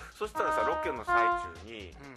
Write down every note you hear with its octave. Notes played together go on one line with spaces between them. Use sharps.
D#4
F4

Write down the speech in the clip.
そしたらさロケの最中に、うん。